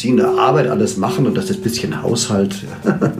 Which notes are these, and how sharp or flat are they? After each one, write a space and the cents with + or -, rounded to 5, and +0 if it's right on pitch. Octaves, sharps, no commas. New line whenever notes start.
F#4 +25
F#4 +35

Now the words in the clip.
sie in der Arbeit alles machen und dass das bisschen Haushalt